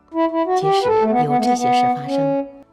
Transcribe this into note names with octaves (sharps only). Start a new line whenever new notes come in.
E4
E4
F#4
G4
B4
A4
A3
B3
B3
A3
B3
B3
C#4